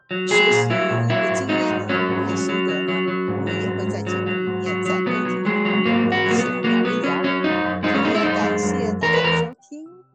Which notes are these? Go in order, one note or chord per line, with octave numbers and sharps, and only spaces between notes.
F#3
F#3 G#4
A#2
F#3 E4
A#2
F#3 E4
G#2
F#3 D#4
G#2
F#3 C#4
G#2
F#3
F#3
F#3
F#3
F#3
G#2
F#3
G#2
G#2
F#3
F#3
G#2
F#3
F#3
F#3 B3
F#3
F#3 G#3
F#3
G#2 A#3
G#2
F#4
F#3
A#3
B3
F#3
F#3 A#3
F#3 B3
F#3 C#4
F#3 C#4
F#2 D#4
F#2
G#3 D#4
C#4
G#3 D#4
E4
F#2 D#4
G#3
F#2
F#2
E2 A#4
B4
E2 A#4